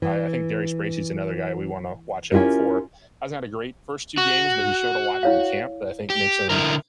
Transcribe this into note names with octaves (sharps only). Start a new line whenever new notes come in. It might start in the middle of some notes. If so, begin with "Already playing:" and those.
E3
C#4 E4 F4 G4 A#4
F#4 C#6
E4 C#5 F5
G4
D3 E4 A#4